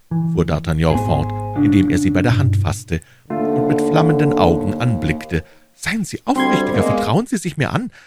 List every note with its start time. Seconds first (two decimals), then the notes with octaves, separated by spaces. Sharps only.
0.11 E3
0.91 G#1 B3 G#4 C5
1.56 C#3 D4
2.30 G2 B2
3.30 D#2 D3 A3 F4
6.36 D2 G3 C4 C6 G#6
6.73 G#3 A#3 B3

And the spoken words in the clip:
fuhr D'Artagnan fort, indem er sie bei der Hand fasste und mit flammenden Augen anblickte. »Seien Sie aufrichtiger, vertrauen Sie sich mir an.